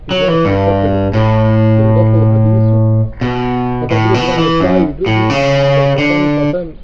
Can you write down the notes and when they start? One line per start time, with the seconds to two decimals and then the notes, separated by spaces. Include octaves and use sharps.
0.11 F#3
0.28 E3
0.45 G2
1.13 A2
3.21 B2
3.91 A2
4.14 B2
4.38 E3
4.60 F#2
5.06 A2
5.30 C#3
5.98 D3